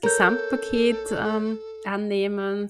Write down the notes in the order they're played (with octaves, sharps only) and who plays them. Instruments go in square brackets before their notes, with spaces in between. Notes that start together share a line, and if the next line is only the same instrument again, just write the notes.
[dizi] A4 [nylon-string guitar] A#4 [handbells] C#5 G6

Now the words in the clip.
Gesamtpaket ähm, annehmen,